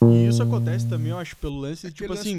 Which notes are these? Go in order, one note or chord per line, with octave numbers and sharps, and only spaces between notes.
A#2